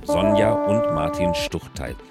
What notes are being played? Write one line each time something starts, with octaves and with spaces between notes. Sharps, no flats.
D4
E4
D4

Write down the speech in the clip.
Sonja und Martin Stuchtheil.